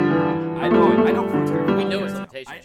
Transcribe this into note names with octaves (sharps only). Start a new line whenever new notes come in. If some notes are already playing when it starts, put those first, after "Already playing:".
Already playing: D3 F3 G3
E3
F3
A3
G3
A3
A3
G3
D3
E3
G3